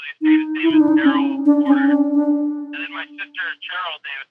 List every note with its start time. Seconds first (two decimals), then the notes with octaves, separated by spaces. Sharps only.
0.22 D#4
0.63 E4
0.72 D#4
0.80 D4
0.89 D#4
1.04 C#4
1.45 D4
1.66 C#4
1.86 D4
2.14 D4